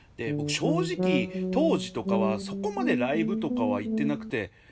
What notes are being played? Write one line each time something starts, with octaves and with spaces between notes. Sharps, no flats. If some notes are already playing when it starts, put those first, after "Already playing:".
D3
E3
F#3
F#3
G3
G3
B3
A3
B3
A3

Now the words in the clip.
で、僕正直、当時とかはそこまでライブとかは行ってなくて、